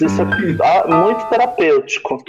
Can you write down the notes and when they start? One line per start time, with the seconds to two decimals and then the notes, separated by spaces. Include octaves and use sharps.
0.05 G2
0.32 G6
0.91 E5 A5 D6 D#6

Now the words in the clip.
Isso é ah, muito terapêutico.